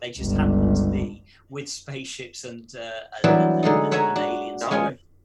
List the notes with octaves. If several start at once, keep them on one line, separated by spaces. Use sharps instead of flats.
G1 C#2
E3 F#3 G3 B3 D4 E4
D3 G#3 A3 D#4
B4 C#5 E5 F#5 G#5 A#5
D4 F#4
G#3 C#4 F4 G#5